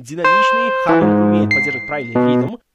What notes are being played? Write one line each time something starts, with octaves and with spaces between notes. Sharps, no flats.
C5
E3
G#2
C7
B2